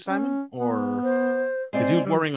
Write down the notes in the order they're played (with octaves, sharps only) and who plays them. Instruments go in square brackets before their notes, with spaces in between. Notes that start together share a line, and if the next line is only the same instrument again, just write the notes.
[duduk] C#4
B3
[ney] C5
[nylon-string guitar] G#3 C4 D5 [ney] C5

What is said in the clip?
Simon? Or because he was wearing